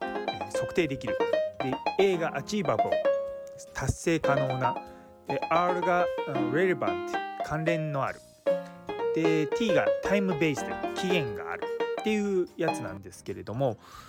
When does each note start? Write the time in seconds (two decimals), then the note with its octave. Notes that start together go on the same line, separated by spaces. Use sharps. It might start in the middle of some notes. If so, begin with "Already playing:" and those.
0.01 G#3 C4 F4 G4
0.15 G#4
0.28 G5
0.41 G#5
0.54 C5
1.07 C5
1.20 A#4
1.33 D#5
1.60 G5
1.72 A#5
1.86 G#5
1.99 G5
2.13 F3 G#3
2.65 G5
2.79 F5
2.92 D#5
3.05 C#5
4.23 G#3 C4 F4 C5
4.37 D#5
4.50 G5
4.63 A#5
4.76 G#5
5.29 G#5
5.42 G#5
5.55 G5
5.69 G#4
5.82 A#4
6.00 C5
6.18 A#4
6.34 G#3 D#4 F4
6.87 F4
7.14 G4
7.40 F5
7.67 D#5
8.46 F3 A#3 C#4 F4 C#5
8.89 G#4
8.99 A#4
9.25 G#4
9.52 A#4
9.69 C5
9.86 C#5
10.05 A#4
10.31 G#4
10.57 G3 A#3 F4 G4
10.71 G4
10.83 F4
10.97 G4
11.10 G#4
11.62 A#4
11.80 A#4
11.98 G5
12.68 D#3 G3 G#5